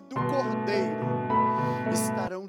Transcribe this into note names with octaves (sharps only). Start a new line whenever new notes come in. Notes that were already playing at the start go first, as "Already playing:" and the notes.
B2 C6
A3
A3
B2
A3 B5
B2
A3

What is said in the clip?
do Cordeiro, estarão